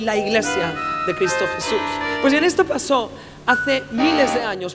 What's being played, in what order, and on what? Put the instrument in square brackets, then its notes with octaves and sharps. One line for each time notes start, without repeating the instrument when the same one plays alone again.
[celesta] B4 D#5 G5
[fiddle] B3 B4 [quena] F5 [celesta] F#6
[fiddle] D#5 [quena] E6
[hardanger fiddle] C5 A5 [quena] G6
[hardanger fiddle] D4 E4 [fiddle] B4 C5 [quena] A#5
[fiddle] A#4 D5 [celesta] A6
[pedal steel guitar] F#6
[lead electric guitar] D#4 G4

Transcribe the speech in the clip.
la iglesia de Cristo Jesús. Pues en esto pasó hace miles de años